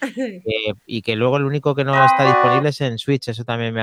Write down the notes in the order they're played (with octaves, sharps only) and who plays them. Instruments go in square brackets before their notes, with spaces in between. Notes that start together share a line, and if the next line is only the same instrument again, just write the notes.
[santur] C4 B4 D#5
[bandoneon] F#4 D5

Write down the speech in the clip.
eh, y que luego el único que no está disponible es en Switch, eso también me